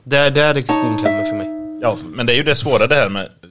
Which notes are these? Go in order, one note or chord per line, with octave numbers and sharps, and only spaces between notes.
D#4 C#5 A5
E5